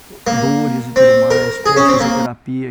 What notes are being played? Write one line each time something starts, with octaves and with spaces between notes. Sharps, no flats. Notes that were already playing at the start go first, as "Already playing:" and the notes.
A#3
C4
A#4
G#4
C#4
C4
A#3